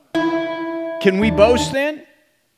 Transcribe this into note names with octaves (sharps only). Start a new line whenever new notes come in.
E4
D#2 D4 A5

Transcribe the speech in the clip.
Can we boast then